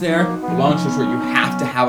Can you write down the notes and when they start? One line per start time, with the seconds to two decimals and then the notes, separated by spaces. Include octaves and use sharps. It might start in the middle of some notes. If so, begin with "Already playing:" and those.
Already playing: F3
0.11 D#4
0.17 A#3
0.29 F#4
0.42 B3
0.48 F3
0.67 C#4 D#4
0.86 B3
1.05 D#4
1.24 B3
1.43 F#3